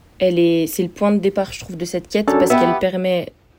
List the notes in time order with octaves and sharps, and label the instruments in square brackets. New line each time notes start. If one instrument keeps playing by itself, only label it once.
[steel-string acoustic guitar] F#2 [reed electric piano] C#4 D4 A4
[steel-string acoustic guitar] B3 G4 B4 [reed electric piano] E5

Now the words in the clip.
elle est, c'est le point de départ, je trouve, de cette quête parce qu'elle permet